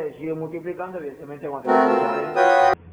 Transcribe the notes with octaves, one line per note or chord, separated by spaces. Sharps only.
A3 B3 C4 F#4 A#4
F4 E6
F4 F#4 B4 C#5 G5 D#6